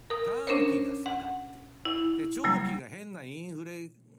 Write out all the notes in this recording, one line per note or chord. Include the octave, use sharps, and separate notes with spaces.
A#4 D#6
C#4 D4 A#4 C5 C#5
F#5
E4
C#3 F#3 G3 A#3